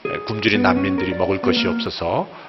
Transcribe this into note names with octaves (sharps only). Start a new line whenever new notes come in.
G#4
B3
C#4
A#4
D5
B3
A#3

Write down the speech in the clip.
굶주린 난민들이 먹을 것이 없어서